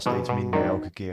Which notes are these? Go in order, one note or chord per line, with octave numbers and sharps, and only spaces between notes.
A#1 B2
B2
G#2 D#3 F#3 D4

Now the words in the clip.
steeds minder elke keer.